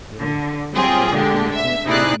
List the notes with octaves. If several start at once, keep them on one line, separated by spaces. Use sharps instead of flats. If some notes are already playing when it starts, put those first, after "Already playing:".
D3
F#3 G3 C4 F4 G4 G#4
D3 G#3 A3 D4 G4
E5
C3 D#4 E4 G#4 D5 F#6